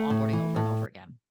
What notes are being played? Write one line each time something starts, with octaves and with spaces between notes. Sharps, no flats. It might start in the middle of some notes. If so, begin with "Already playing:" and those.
Already playing: A3
A2
E3
A2